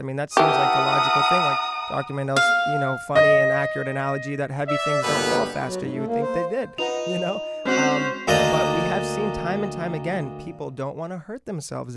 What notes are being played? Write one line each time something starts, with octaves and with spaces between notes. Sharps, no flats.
E3 G4 E5 F#5 A5 A#5 D#6 F6
F5
D#5
D5 E5
G1 B2 A#3 B3 G4 B4
F#3
G#2
A3
A#3
C5
D#4 F4 B4 F#5 F7
G#3 C4 C#4 F#4 C5
D2 A#3 D4 D5 D#5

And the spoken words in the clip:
I mean that seems like the logical thing like dr mandel's you know funny and accurate analogy that heavy things don't fall faster. You would think they did you know? Um, but we have seen time and time again people don't want to hurt themselves